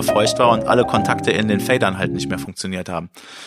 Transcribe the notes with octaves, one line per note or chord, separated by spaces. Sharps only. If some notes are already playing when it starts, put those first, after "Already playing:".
Already playing: C2 A#2 G#3 C#4
D#5
D#5
C2 C3 F3 C5
C#5
D#5
G5
G2 D#3 G3 C#4 G5
A#2 G3 C#4
C#2 C#3 F3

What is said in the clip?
feucht war und alle Kontakte in den Fadern halt nicht mehr funktioniert haben.